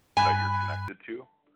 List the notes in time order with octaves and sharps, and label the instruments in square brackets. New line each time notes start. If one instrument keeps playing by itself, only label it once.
[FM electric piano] G2 B5 F#6 [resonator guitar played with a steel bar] G#5